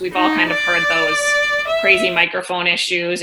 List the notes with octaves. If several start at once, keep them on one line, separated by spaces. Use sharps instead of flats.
D#4
D5
D5
E5